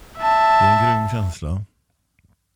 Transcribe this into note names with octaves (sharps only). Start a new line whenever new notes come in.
E5 A5